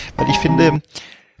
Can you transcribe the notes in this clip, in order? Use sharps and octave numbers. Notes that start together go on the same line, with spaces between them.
A#5
G3 G#5
C3 A#5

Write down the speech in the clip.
weil ich finde,